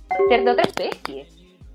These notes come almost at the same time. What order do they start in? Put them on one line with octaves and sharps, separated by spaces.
F#5 C#5 G4